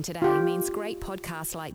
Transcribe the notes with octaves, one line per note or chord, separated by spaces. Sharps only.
F4 G4